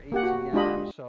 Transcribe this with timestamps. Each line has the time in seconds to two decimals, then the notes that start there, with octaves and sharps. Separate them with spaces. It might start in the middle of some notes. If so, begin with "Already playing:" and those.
0.12 A#3 G4 F#5
0.23 F#4
0.53 G#3 D4 F4 G4 D#5 B5